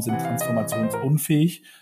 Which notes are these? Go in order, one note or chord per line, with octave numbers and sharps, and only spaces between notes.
C3 E3 F#5
F5
C3 E3 D#5
A2 E3 D#5
C5
A#4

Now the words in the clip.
sind transformationsunfähig.